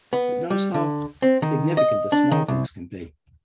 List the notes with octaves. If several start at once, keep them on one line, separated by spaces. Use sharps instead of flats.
B3
G3
D3
C4
D#3
D#5
D4
D#3
C2